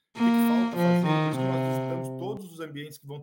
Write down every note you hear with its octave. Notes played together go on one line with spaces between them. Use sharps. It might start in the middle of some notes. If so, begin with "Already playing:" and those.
A#3
F3
D#3
C3